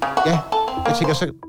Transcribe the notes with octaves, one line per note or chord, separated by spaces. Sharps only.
C#3
F#4
E5
A4
C4
A#3
C5